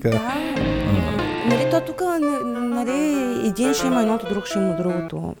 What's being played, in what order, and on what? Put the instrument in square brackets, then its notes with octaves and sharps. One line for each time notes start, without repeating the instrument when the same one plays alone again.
[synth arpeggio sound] D5
[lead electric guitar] C4 C#4
[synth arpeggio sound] A1 C5 [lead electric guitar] D2 D#3
[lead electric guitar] G#3
[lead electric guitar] D#4 A4 [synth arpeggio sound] F4
[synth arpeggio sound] C3 C5
[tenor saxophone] D5
B3
C#4
F#3
G3
D3
F3
E5
A#3
B4
E4
E3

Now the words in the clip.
така, да. а, А, нали, то тук, нали, един ще има едното, друг ще има другото